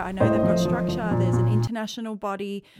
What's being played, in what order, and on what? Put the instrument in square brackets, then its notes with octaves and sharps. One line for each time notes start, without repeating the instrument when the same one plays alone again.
[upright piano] A2 C5 D#5
F3
F3
F3
A#2
A#2